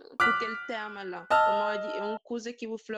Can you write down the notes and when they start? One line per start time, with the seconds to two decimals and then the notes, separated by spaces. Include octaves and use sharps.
0.20 D6 F6 F#6 B6
1.30 D#5 A5 E6 F6